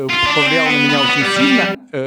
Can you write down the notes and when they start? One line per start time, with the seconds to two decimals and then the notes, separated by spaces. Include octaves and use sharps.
0.10 F4
0.26 D4
0.42 C4
0.66 B3
0.89 B3
1.06 B3
1.21 G3
1.37 G3